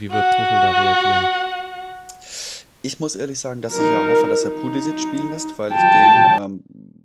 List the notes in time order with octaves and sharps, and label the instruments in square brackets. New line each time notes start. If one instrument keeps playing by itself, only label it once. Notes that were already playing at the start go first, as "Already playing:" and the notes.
[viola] F#4 F#5
[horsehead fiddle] D#4 A#4
D#4
G5 A5